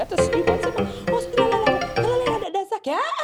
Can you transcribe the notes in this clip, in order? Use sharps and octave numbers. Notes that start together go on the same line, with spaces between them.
F2 C5
A#4
F2 A#4
F4
G2
F3
C4 G4
G4
C4 D5
F5
A#2 G5
D4 C6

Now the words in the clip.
Hata sijui masema hospitalala kalala na dada zake.